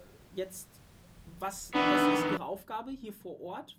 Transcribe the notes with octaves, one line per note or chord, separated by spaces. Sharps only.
D#3 E3 B3 D4